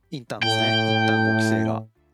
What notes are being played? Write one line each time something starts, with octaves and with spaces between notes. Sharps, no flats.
A2 G5